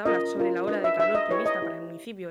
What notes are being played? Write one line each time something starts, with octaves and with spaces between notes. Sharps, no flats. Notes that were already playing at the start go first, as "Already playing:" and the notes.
C#4 F4 A#4 D#5
C#4 F4 A#4
D4 F#4 B4 D#5
E5
D4 F#4 B4 E5
D#5
E4 G4 B4 C#5
D#5
E4 G4 B4